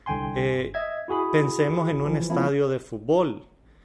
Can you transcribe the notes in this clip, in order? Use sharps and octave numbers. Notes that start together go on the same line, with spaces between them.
C2 D3 G5 G#5 C6
G1
D#5 E5 G#6
E4 F#4 G#4 B5
E3 F3
F3 A#3 C4 E4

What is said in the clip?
eh, pensemos en un estadio de fútbol.